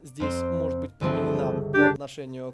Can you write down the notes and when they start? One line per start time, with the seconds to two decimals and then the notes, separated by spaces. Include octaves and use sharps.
0.20 F2 C4 C5
1.01 G1 C#2 E3 F3 C4 E5
1.74 D4 G4